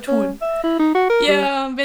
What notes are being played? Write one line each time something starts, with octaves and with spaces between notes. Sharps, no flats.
C#4
E5
E4
D#4
F#4
A#4
G3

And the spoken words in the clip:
tun? Ihr, wir